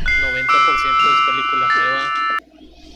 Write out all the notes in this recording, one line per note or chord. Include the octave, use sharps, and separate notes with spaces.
F#6 C7
D6 E6 D7
F7
A6